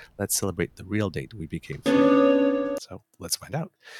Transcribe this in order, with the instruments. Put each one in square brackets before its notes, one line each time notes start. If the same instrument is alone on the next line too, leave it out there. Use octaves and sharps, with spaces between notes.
[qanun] B3 D4 [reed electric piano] C#4 [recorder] C#5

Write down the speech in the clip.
Let's celebrate the real date we became free. So let's find out.